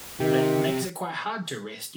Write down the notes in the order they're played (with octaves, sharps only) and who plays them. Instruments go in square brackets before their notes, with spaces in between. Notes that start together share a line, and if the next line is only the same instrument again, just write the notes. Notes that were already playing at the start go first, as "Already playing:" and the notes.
[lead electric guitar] C3 [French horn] D#3 [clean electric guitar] G4